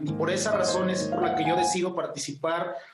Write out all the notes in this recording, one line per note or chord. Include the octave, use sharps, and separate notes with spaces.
G#2 D#3 A#3
D#5
C#5
C5
C#5
G#2 D#3 A#3
F5
F#5
F#5
G#5
G#5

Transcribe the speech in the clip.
Y por esa razón es por la que yo decido participar